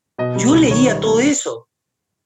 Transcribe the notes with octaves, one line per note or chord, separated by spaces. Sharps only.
B2 D#5
G3
C#2
D#3 C#5
G3
A#3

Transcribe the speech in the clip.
Yo leía todo eso.